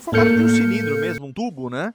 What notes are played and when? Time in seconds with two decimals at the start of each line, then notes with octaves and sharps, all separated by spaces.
0.12 A2 A#3 A4 F6 G6 C#7